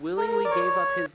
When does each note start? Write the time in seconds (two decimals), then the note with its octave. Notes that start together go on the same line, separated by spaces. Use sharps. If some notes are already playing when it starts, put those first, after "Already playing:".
0.18 A#4
0.45 D5
0.52 C#5